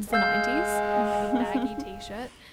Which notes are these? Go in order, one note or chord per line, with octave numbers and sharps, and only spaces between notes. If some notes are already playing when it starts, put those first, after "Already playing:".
G#3 F5 E6 G6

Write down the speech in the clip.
it's the 90s, like a baggy t shirt.